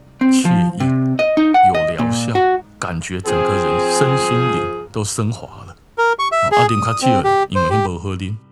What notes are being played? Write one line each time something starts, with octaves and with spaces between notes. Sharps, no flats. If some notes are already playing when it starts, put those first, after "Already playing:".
C4
F3
C3
D#5
D#4
F#5
D#5
A#2
F#4
F3 C4 G#4 G#5
A#4
C#6
E5
G#4
D#6
C4
G4
C5
G4